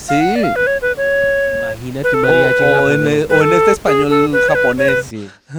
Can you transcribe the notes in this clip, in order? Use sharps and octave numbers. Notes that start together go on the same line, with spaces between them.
F5
F#5
D5
F5
B4
C#5
B4
C#5
B4
A4
B4
B4
A4
G#4
A4
B4
C#5
B4
C#5
B4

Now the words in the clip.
Sí. Claro. Imagínate un mariachi o en, japonés, e- o en este español japonés. Sí.